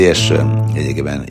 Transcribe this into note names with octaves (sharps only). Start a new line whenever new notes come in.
A2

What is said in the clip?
és egyébként